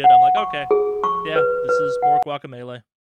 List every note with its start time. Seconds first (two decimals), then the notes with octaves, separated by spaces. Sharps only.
0.04 F#5
0.37 C#6
0.71 G#4
1.04 C#6
1.36 B4
1.69 B4
2.02 F#5